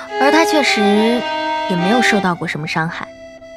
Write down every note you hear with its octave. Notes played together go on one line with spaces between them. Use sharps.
G#4
G4
D#4
D#4
G4